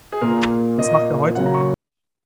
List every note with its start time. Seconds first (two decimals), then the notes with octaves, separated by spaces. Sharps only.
0.12 G#4
0.21 A#2 A#3 A#4
0.78 A#2 A#3 D#5
1.35 C#3 F#3 A#3 F#5
1.46 A#5
1.54 C#6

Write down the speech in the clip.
was macht er heute?